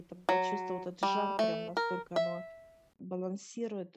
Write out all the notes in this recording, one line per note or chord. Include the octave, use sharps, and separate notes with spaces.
F#3
G3
A3
A#4
E5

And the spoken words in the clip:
это почувствовал, этот жар прям настолько оно балансирует.